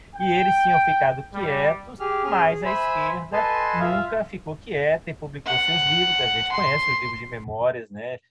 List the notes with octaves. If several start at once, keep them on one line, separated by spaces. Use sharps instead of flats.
G5
G3
G4 G#4 F6
C#4 G#4 F6
G#4
C5 E5 G#5 B5 E6
A4 B4 D#5 G#5 A5 C6
F4 E5 F5
F#5
C6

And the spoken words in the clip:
E eles tinham ficado quietos, mas a esquerda nunca ficou quieta e publicou seus livros. A gente conhece os livros de memórias, né?